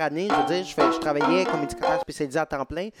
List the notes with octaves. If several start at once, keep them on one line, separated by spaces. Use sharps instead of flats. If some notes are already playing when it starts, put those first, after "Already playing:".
D3 F4 G5
E4 F#4 B4
C4 A#4
A#3 F4
C5 G5 G#5